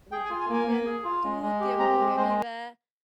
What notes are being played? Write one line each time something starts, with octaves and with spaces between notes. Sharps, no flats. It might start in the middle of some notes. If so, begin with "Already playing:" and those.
G#4 G5
G#5
F4
G#5
A#3
G#5
A#3
G#4
F4
G#3
G#3
G4
C4 A#5
G#3
G#3 C5